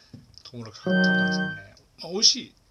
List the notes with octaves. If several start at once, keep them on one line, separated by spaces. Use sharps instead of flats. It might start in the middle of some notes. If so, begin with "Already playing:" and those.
D#3 F#3 G6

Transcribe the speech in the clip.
トウモロコシ食べたんですけどね、まあ、美味しい、